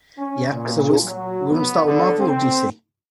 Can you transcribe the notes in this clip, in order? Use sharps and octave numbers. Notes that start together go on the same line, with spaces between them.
C#4
A#2
F#3
B3
D3
C4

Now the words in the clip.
Yeah. And so we'll, we're going to start with Marvel or DC.